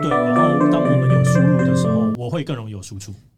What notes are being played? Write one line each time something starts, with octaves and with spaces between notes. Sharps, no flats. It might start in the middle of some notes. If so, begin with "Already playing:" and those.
Already playing: D3 E5
B3 D5
F3 D5
D3 C5
C3 D5
F2 D5
D5
F2 C5
C3 C5
A3 D5